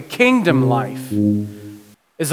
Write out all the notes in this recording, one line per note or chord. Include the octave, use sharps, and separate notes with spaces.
C3
G#2